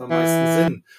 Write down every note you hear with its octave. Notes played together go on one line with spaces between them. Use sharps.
E3